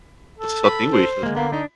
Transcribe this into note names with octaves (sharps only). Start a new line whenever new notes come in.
A4
B5
C5
D3 G#3 A#3
A#3 B3
D4 D#4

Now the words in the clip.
Você só tem o êxtase.